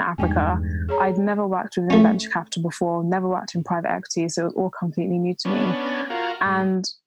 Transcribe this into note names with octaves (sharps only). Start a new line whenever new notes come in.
E2 G2 G#3 D#4 G5 G#5
G#4 C#5 A#5
A3 C#4
B3 C#4 D4
F4 F#4 A#4
G#2